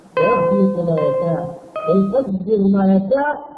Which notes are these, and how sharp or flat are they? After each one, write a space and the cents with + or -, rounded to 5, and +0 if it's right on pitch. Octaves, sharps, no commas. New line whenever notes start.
C5 -40
C5 -10
D#5 +15